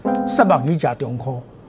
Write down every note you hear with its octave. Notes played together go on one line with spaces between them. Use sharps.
G#3 B3 C4 F5 G5